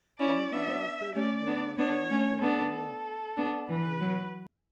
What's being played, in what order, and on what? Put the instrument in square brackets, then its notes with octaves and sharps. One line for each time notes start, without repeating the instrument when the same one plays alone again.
[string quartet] C#4 E4 [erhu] D5
[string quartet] B3 D4 [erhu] E5
[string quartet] A3 C#4 [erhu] D5
[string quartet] B3 D4
[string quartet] B3 D4 [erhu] C#5
[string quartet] A3 C#4
[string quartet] B3 D4 [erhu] A4
[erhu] A4
[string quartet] B3 D4
[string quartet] E3 [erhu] B4
[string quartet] F#3